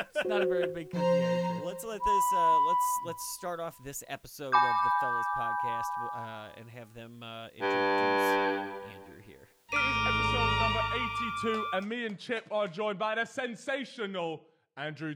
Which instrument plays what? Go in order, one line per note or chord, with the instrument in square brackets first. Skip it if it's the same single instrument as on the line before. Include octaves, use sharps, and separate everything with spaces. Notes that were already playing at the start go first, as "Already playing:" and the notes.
[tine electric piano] F#4 C5
[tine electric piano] F3 [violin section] C5 A#5
[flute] B5
[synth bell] G#5 B5 D6 G6
[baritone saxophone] G2
[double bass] G#1 A3 [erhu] A#5 [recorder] D6 [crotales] F6 D7 D#7